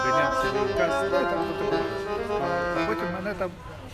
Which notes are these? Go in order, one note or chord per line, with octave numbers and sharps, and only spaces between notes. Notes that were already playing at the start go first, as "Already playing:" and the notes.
Already playing: C4
E4
C#4
C4
G3
G#3
G3
E4
C#4
G3
F3
F3
E3 G3
G#3
E3 G3
G#3
A#3
G#3
C#3 F3
E3
F3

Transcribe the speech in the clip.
бы немцы не указ, ну и так-то такого. А потім мене там